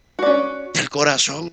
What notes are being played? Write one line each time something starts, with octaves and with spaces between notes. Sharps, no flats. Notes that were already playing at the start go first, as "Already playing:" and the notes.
C#4 F#4 D5